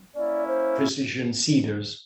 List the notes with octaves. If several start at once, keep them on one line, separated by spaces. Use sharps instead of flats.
A#3 C#4 E4 D5
C5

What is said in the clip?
precision seeders.